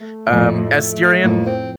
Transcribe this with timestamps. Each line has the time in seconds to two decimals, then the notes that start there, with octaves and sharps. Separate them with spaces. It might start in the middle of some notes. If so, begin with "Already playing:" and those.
Already playing: A3
0.28 F2 A2
1.23 F2 A2 A#3
1.46 C4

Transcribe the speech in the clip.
um Asterion